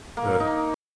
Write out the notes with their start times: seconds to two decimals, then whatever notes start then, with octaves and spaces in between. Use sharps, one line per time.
0.17 A#3
0.40 D#4